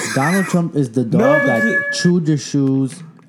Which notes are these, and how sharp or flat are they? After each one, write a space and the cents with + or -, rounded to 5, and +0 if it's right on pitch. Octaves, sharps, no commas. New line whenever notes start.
C#5 +40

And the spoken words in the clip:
Donald Trump is the No, dog that chewed your shoes,